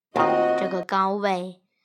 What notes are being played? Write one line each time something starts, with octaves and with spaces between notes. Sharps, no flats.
D#2 D#3 C4 F4 F#4 D#5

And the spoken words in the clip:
这个高位